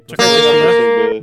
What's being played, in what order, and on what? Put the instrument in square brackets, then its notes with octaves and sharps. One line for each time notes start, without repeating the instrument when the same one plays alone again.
[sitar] A#3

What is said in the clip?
Czekajcie no ja chwilę. jakby...